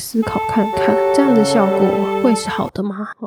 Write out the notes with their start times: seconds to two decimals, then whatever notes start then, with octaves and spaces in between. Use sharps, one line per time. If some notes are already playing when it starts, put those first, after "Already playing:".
0.23 A4
0.73 F#3 G4
1.24 C#3
1.58 G3